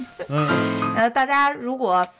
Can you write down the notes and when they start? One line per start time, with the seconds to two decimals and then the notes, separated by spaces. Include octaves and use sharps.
0.38 D#6
0.48 A2 F3 C4 D#4 F6
0.82 D#6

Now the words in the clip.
嗯，呃，大家如果